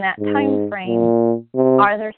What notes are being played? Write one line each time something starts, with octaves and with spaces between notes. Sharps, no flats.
G#2
A#2
C3